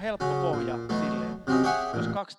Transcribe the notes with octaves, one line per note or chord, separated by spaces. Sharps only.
C#3 F#3 C#4
A#2
B2 E3 F#3 A3
C3 F#3 C4 C#4 D#4
G4 G#4 C#5 E5 F#5 G#5
A1 A#2